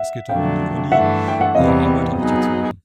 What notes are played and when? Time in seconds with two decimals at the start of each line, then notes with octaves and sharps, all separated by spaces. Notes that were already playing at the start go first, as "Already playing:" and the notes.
Already playing: E5 F#5
0.29 F2 D3 F#3 A3 D4 F5 G5
0.92 G2 E3 A3 D4 E5 F#5
1.28 G5
1.41 F#5
1.55 E2 C3 E3 G3 B3 D#5 F5
2.17 F#3 B3 D#4 G#4